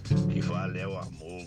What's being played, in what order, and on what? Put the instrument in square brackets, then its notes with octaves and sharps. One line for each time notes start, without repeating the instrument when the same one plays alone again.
[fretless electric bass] A2 D3 F3 F#3